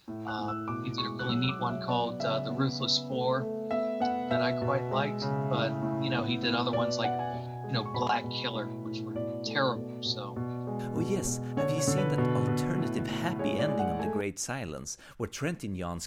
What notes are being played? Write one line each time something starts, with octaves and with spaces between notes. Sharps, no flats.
A2
F#6
A2
E6
B2 D6
G#3 C#6
F#6
F#3 E6
E6
D6
F#3
E5
B3 D5
C#3 E5
B3
B3
A3
A3
B3 E5
B3 F#5
B2 E5
B2
G#3
C#3
A2
A2
B3
B3
B2 D5
B3 F#5
G#5
B2
G#3
C#6
B2 B5
B2
A2
A2
B2 D5
A3
B2
B2
B2
G#3
B2
B2
D3 C#5
C#5
D3
B4
B2
B2
A2
A2
G#3 C#5
D5
G#3
F#5
A3 G#5